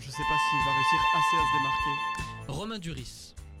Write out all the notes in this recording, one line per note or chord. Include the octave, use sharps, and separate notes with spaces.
A5 C6